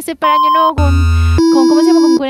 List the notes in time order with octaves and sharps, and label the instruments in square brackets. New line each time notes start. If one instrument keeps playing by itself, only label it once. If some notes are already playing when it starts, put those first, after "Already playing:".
[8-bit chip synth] C6
E2
E4